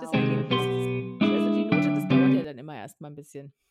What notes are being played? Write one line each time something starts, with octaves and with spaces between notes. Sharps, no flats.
C3 D#3 G#3 C4
B1 B3 G4 C6
G#3 D4 E4 G#4
D3 F#3 D4 E5 G5
C#3 G3 C4 C#4 G4 B4